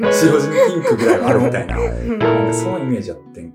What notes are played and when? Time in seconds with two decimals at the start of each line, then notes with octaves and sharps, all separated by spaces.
0.03 G#3 B4 C#5
1.27 B2
1.69 A#1
2.20 A#2 E4 A4 A#4